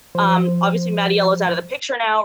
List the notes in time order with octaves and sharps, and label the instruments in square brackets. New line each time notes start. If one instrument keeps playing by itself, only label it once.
[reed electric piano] F3 C5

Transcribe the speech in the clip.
Um, obviously, Mattiello's out of the picture now.